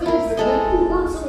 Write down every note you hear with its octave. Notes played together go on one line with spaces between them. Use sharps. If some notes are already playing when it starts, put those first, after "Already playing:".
E4 A#4
G#3 A4 D#5